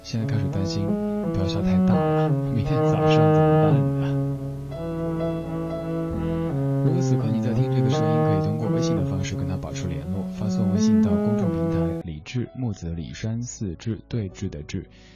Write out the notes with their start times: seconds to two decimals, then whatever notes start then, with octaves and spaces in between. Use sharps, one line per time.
0.19 C#3
0.53 E3
0.89 G#3
1.24 E3
1.59 F#3
1.94 D#3
2.29 C#3
2.65 D#3
2.99 D#3
3.70 C#3
4.40 C#3
4.76 E3
5.46 E3
5.82 E3
6.17 E3
6.52 C#3
6.87 C3
7.22 A2
7.58 C3
7.93 D#3
8.63 E3
8.98 C#3
9.33 C#3
9.68 C#3
10.04 F#3
10.38 F#3
10.75 A3
11.09 G#3
11.44 E3